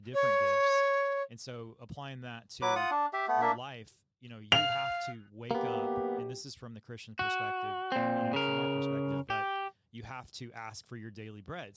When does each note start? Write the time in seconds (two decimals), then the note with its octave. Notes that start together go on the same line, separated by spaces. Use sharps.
0.14 C#5
2.62 F#3 B4 D6
2.76 F4 F#5 D#6
2.91 D4
3.13 G4 E5
3.28 A3 B3
3.42 A#3 D4 E5
4.52 F5 F7
5.51 B1 A#3 B3 G4
7.19 F#4
7.92 A#2 C4
8.33 C#3 A#4
9.30 G4